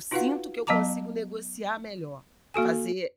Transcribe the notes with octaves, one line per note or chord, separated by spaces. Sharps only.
D#4 F4 F#4 B4 F5 F#5
F#3 B3 D#5 A5 A#5 D6
A#3 F#4 A4 G#5